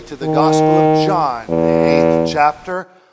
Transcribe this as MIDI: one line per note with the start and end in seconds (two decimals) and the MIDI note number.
0.23 1.26 51
1.49 2.33 40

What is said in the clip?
to the Gospel of John. The eighth chapter